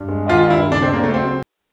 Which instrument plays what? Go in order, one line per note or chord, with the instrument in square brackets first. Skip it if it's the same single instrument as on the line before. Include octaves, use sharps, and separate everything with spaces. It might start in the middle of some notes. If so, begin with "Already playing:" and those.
Already playing: [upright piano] G2
G#3
[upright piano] D#3 [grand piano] F4
[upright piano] G2 [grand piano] E4
[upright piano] C#3 [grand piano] D4
[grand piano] C4
[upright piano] C#3 [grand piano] A#3
[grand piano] A3
[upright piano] F#3 [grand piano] C4